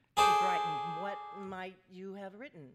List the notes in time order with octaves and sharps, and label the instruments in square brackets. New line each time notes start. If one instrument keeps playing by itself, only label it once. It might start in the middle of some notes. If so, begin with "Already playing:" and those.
[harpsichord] G#4 A4 C5 D5